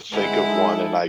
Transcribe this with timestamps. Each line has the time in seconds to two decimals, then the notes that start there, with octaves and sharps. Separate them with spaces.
0.12 G1 G#3 C4 E4 F#5
0.47 D#4 G#4 A4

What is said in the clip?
think of one and I